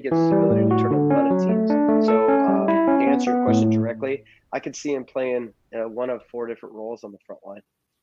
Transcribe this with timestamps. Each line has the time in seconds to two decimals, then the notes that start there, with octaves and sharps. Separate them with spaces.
0.12 E3
0.32 G3
0.50 A2
0.71 F#4
0.91 D3
1.10 C#4
1.30 F#3
1.49 A3
1.70 D4
1.88 A3
2.08 A4
2.28 C#4
2.48 G3
2.68 E4
2.87 C#4
3.07 B3
3.27 B3
3.47 A2